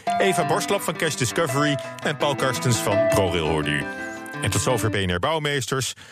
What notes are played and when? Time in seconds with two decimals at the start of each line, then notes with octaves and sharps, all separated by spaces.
0.07 G3 F5
0.25 G3
0.42 D3
0.60 B3
0.78 G2
0.95 G3
1.13 G3
1.31 G2
1.48 B2 E5
1.67 B2
1.84 B2
2.02 B2
2.20 A2
2.38 B3
2.55 E3
2.74 A2
2.91 D4 E5
3.10 D4
3.27 B3
3.45 D4
3.63 G3
3.81 C4
3.98 A2
4.17 C4
4.34 D3
4.52 D3
4.70 D4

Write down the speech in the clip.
Eva Borstlap van Cash Discovery en Paul Karstens van ProRail hoorde u. En tot zover BNR Bouwmeesters.